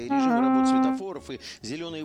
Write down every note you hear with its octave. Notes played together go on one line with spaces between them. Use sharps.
C#4
C4
A#3
C4